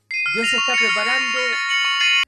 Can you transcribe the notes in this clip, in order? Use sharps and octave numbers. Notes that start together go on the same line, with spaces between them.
C7 D#7
F6
A#6 F7
C#6
A6 C#7
F6
A#6 C#7 F7
C#6
F6 A#6
A6
C#7 F#7
C#6
A6 C7 D#7 F#7